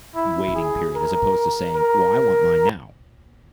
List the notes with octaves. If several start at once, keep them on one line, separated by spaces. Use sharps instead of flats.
E4
G#4
A#4
A#4